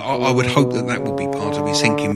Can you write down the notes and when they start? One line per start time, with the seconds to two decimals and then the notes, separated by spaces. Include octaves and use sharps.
0.12 B2
0.55 B2
0.96 C#3
1.38 D3
1.79 D3